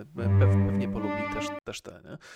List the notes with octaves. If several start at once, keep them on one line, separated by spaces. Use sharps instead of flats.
G2
D4